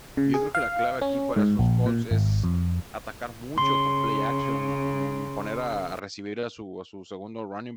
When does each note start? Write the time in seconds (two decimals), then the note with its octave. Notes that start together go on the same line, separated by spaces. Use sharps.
0.17 C#3
0.34 G#4
0.55 F5
1.02 C#4
1.36 G#2
1.59 A#1
1.86 A#2
2.11 G#1
2.44 F2
3.58 C#3 C6